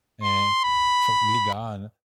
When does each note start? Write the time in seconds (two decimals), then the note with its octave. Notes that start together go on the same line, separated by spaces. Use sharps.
0.23 C6
0.65 B5